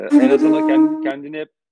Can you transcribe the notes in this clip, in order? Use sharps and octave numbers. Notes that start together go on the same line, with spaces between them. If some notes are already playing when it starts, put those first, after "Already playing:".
D4
C4
G#4
D#4